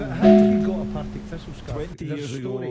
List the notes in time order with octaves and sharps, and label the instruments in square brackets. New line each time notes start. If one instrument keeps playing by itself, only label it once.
[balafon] G#3 F#4 E5